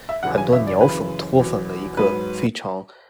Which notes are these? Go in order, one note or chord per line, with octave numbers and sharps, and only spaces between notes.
E5
E2 C#3 F#3 F#5
G#5
E5
D5
F#2 C#3 E3 B4
E2 B2 F#3
G#2 F#3 B4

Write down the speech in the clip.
很多鸟粉脱粉的一个非常